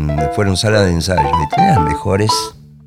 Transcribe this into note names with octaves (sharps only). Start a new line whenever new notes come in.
E5
E4 B4 F5
F4 B4
A5
F4 B4 G5
B5
A5
F5
G5
D4 A4 A5
E4 A4 B5